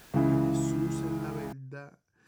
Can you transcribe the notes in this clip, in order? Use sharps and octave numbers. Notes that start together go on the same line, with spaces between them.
C#2 C#3 E3